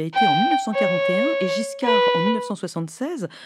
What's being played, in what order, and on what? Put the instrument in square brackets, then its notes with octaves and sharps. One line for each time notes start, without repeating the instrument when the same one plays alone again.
[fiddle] G5
C#5
B4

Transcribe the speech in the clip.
a été en 1941 et Giscard en 1976.